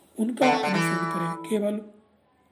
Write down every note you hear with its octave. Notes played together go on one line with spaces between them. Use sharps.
D3
A3
D3
E3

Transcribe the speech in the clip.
उनका अनुसरण करें। केवल